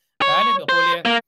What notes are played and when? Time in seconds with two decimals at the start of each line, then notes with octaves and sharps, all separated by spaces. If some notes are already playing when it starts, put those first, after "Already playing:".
0.22 C#5
0.69 C5
1.05 A#3